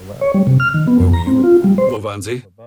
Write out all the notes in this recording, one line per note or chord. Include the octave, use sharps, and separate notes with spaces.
C#5
G3
C3
F6
D#3
B3
F2
A#5
C4
F4
G3
C5